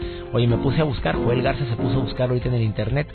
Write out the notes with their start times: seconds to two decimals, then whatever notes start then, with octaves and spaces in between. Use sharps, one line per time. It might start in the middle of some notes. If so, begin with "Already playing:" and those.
Already playing: F4
0.47 F#2 F3 A#3
1.13 G#2 F3 B3 F4
1.35 F4
1.57 F4
1.78 C#2 C#3 F#3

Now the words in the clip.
Oye, me puse a buscar, Joel Garza se puso a buscar ahorita en el internet.